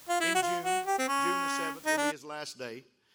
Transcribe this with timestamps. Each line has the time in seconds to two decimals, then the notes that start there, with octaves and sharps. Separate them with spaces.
0.09 F4
0.20 E4
0.35 F#4
0.42 F4
0.64 F#4
0.86 G4
0.98 C4
1.08 C#4
1.86 D#4
1.97 D4